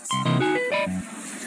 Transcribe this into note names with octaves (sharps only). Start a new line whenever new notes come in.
C2 C6
C3 E3 A#3 D#5 C6
D#4 F#4 G#5
B4
D5 D#5 B5
F#2